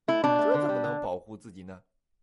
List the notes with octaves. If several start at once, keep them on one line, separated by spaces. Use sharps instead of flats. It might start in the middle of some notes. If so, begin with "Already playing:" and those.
A3 E4
B2 D4
A3
D3
G3
D3